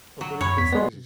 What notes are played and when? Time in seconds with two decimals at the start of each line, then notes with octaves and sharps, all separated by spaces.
0.21 F#3
0.41 F#2 C#5 B5 C#6
0.58 E2 B3 B6
0.73 G#3 B3 D5 D#5 C6